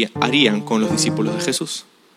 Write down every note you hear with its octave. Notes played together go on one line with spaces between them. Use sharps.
D3
F3
D#3
D#3
F3